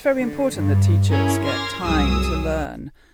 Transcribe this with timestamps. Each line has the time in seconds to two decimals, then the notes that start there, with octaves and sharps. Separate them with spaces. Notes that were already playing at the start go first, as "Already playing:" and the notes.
0.20 D3
0.54 G2
1.08 C#4 E4 G#4 A#4
1.45 C6 D6 F6 G#6 A#6
1.81 C2 F#2 F#3 G#4 D#6 E6